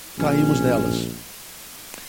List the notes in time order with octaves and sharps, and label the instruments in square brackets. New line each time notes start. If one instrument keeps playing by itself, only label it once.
[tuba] A#1 [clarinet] C#4